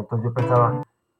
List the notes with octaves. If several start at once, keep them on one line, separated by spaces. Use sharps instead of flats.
C#3 E4 B4
B2 D3 F4 F#4
C3 A#3 D4 A5